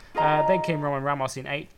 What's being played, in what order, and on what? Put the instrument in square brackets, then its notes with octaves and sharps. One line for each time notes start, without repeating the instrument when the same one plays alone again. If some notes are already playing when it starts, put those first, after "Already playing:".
[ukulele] F4 G#4 D#5 A#5